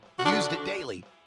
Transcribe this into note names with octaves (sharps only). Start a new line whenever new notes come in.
F#4
D4
D3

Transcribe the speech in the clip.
used it daily